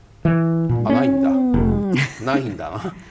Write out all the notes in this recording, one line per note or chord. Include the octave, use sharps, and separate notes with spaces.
E3
A#2
C#4
F1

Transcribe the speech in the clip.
あないんだ。ないんだな